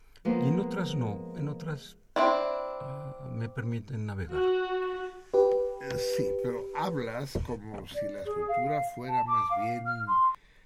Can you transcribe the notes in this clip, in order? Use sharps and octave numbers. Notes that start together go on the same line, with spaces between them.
F3 G#3 A#3 B3
C4 D4 E4
F#4
G4 B4
D5
G#4
F5
A5
D6
F5
F6
C6